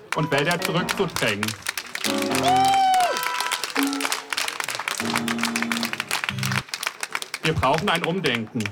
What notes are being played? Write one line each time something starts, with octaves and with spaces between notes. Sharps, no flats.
B4
D4
F#3
A#1
G#2 A3 C#4 F#4
F2 C3 C4 F5
B4 E6 G6
C#4 A4 F#5
A#1 G#2 D3 A#3
G#2 C3 G3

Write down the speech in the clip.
und Wälder zurückzudrängen. Wir brauchen ein Umdenken.